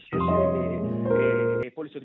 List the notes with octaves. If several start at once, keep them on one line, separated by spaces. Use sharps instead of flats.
F2 C3 G3 D#6
C6
D#5
C#5
A#2 G#3
C5
A#4